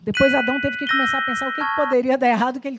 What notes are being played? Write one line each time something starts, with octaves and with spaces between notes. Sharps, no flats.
F#6 B6 D#7 F#7
E6 G6 A#6 D#7 G7
A5 C#6 F6 G#6